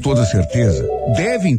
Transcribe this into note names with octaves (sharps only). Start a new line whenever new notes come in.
D5
E5
C5
D5
B4
G4
A4
F#5
D5
E5
E5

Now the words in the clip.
toda certeza, devem